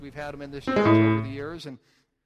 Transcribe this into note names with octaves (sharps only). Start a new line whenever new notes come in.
C4
G#3
A2